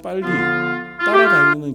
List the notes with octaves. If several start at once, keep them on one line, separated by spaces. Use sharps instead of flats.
D3 F3 B3 F4
F4
G4
F4